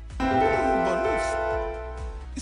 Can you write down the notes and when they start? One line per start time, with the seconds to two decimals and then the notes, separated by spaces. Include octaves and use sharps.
0.20 C4 F4 B4 E5 G5
0.31 G4
0.41 A4
0.51 G4
1.04 A4